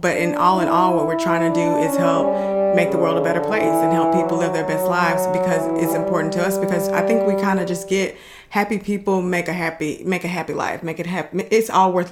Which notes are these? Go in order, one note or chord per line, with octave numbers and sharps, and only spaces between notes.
D4
E4
D4
C#4
G3
C#3
D3
E3
F#3
F#3
F#3
E3
G3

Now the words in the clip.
But in all in all what we're trying to do is help make the world a better place and help people live their best lives because it's important to us because I think we kind of just get happy people make a happy make a happy life make it happy it's all worth